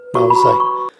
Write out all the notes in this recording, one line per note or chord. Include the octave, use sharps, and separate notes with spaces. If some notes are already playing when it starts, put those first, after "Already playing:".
Already playing: B4
F#4 C#6
B5
B4 C#6
C#6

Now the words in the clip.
naozaj